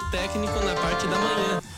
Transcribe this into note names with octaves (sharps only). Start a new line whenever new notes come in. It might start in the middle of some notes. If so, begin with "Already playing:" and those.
Already playing: F4
G3 D4
D3 A4
G4
F3 A3 F4
F4
D3
F4
D#4
F3 A3 D#4